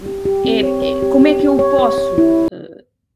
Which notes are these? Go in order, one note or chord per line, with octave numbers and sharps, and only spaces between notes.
G4
G4
C4
C#5
C#5
G4
G4
G4
C#5
C#5
C#5
E4